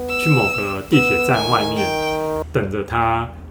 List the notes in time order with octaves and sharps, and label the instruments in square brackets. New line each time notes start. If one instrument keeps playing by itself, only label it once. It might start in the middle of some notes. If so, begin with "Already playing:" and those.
Already playing: [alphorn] B3
[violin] E6
[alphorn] B3 [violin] E6
[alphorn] D#3 [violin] G#5
[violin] G5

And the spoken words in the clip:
去某个地铁站外面等着他。